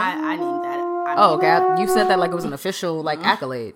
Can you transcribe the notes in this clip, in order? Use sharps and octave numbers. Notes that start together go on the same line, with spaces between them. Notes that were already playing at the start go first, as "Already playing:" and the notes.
D#4
F4
F#4
F#4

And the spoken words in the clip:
I, I named that. I oh, okay. that. I- You said that like it was an official like accolade.